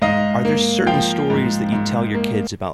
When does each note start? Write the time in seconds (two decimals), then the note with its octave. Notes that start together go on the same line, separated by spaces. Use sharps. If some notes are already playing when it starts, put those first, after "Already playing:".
0.02 G#2 D#5 F5
0.45 A#3
0.87 F3 F5 G5
1.30 G#2
1.72 G#2
2.14 A#3